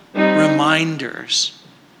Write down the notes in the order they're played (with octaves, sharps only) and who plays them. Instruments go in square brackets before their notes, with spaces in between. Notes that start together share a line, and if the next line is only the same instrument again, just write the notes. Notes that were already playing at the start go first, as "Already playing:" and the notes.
[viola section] G3 C4 D#4